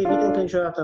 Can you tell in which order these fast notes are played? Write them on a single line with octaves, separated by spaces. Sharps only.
F4 D4 A4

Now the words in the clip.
evident că niciodată